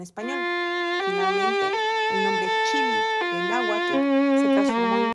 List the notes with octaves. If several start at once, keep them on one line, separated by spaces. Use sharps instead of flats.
F4
G4
A4
A4
F4
C#4
A#3